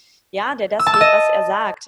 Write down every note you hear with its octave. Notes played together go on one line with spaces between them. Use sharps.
E6
A5
E6
D#5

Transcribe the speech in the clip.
ja, der das lebt, was er sagt.